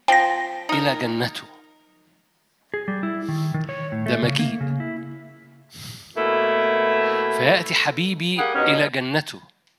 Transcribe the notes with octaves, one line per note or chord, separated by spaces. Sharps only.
F3 C4 G5 A#6
D#4 A#4
G#4
G3
E4
D#3
D#3
C#5
A2
A3
C#3
A#3
C#3
E4
B2 A3 A#3 E4
G3 A#3 G#4 F#5
G2 B2 C#4 D#4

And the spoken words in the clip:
إلى جنته. ده مجيء. فيأتي حبيبي إلى جنته